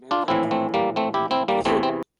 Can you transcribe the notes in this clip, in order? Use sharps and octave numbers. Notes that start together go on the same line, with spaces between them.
D4 F4
A#1 A2 E3 C4 E4
A3 C4
G3 A#3
A3 C4
E4 G4
C4 E4
G3 A#3
E2 C3 E3 A3 C4
C4